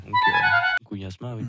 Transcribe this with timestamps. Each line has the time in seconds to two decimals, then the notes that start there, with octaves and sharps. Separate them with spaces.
0.13 B5
0.22 A5
0.32 G#5
0.42 F#5
0.51 F5
0.61 F#5